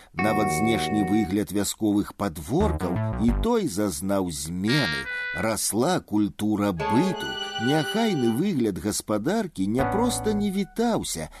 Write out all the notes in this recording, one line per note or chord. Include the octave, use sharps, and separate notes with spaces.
D#2 F#4
D#2
F#2
A2
B1
G1
A#3
B4
G#3 A3 G#4 C#5 A5
G4 F#6
A1 B3 C#4 D4 F#5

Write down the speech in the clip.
нават знешні выгляд вясковых падворкаў і той зазнаў змены. Расла культура быту, няхайны выгляд гаспадаркі не проста не вітаўся,